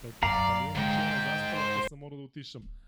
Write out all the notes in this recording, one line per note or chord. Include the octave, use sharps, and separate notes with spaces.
F#2 D5 F5 A#5
G#2 D3 G#3 G5
C5